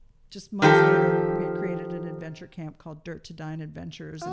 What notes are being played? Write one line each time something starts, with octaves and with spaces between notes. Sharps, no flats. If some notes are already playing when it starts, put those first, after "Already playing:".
D#3 F3 G4 A4